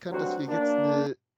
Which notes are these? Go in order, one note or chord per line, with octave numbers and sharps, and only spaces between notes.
D2 G2 F#3 C4 F#4
A#3 D4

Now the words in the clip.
kann, dass wir jetzt eine